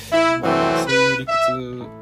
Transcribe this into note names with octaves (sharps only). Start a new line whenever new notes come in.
E4
E3 F#3 A3 C4
B4
E5